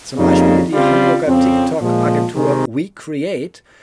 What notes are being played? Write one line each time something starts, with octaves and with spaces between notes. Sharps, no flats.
F2 C#3 G3 A#3 D#4
C#3 G3 C4 F4
F2 C#3 F3 C4
A#2 F3 G#3
C3 D#3 G#3 C4